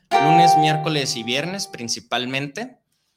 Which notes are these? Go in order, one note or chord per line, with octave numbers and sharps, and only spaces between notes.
F4 G4 A#4 G5